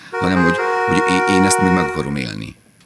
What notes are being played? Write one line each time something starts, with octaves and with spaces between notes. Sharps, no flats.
F#4 A#4
G#4 C5
F#4 A#4